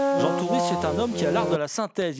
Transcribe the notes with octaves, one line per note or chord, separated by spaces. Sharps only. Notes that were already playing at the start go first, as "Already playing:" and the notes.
Already playing: C#4
F3
F3
F2
F2
D#3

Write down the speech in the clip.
Jean Touris, c'est un homme qui a l'art de la synthèse.